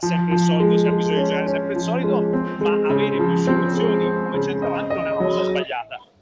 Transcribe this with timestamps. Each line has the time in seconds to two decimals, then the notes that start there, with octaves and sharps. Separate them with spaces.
0.03 F3
0.31 F3
0.60 G#3
0.88 G#3
1.17 C#4
1.46 C#4
1.76 F3
2.04 G#3
2.33 C4
2.61 G#3
2.90 C#3
3.19 F3
3.47 C4
3.77 G#3
4.05 C4
4.34 C#3
4.62 D#5
4.90 D#5
5.20 F#3